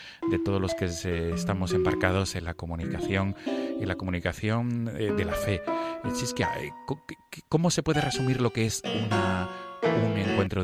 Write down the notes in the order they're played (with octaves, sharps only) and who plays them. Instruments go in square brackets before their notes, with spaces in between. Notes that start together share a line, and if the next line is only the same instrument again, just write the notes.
[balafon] E4
E5
G#4
F3
F#4
D#4
[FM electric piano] C3 E3 G3
D#4 F4
C4 C#4 D#4 E4 G4 D5
[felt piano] G#3
D5
E4
B3
A#5
[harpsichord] F#5 G5
G4
B1 A#3
[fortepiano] F#3 F4 [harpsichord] C#5
[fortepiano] E3 A3 A#3
[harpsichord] A2 F#3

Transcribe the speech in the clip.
de todos los que estamos embarcados en la comunicación y la comunicación eh, de la fe. Chisquia, ¿cómo se puede resumir lo que es una, un encuentro